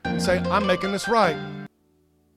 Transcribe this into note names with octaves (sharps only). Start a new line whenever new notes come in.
F2 F3 A#3 D4 F4 G5
F5
C5
C5
D5
F5
G5
D3 G3 D4 F5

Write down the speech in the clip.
and say, I'm making this right.